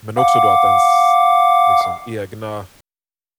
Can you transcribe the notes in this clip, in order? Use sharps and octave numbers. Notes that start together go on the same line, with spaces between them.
F5 F#5 D6